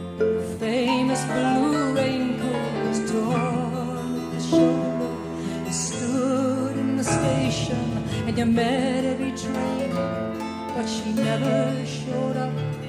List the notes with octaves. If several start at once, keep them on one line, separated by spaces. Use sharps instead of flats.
A4
A#5 B5
F#4 G5
D#4 A#4 E5
C4 G4 F6
A#4
D#5 B5 E6 F#6
A#4 C#5 G#5 B5
A3 D#4 G4
F3
C#3 D6 D7
E4
D2 A#2 D#3 E4 G#4
G#2
C#5
A2
A4
D4
C#4
A3